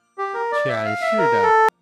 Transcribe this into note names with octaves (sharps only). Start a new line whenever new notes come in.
G4
A#4
D5
E5
F5
E5
A#4
A4